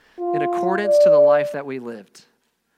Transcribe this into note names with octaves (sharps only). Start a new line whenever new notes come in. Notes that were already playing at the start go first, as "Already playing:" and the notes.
F4
D5